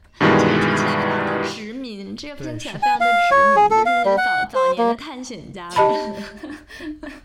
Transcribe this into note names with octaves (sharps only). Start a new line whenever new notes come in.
G2 B2 D#3 E3 G3 G#3
G#5
F5
C#5
G#4
A4
F5
G3
F#5
C5
A#3
G4 D#5 A5 B5